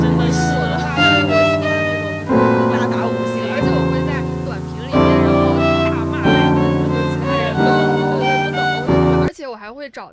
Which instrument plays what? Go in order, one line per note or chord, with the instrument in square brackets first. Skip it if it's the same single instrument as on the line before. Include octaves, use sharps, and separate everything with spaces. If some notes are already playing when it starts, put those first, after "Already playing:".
Already playing: [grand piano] E2 C#3 E3 A3
[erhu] F#5
[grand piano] G2 D#3 G3 [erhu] F5
[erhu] E5
D#5
[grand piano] A#2 F#3 A3 C4 [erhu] B4
[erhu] C5
[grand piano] E2 C#3 F#3
[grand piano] F2 D3 G3 C4 E4 [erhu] D5
[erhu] D5
E5
[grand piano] F2 D3 F#3 A3 C#4 [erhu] G5
[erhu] C#5
C5
C#5
[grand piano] D3 G3 A#3 D#4 [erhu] F#5
[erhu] G5
F#5
[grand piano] E2 C#3 F#3 [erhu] D5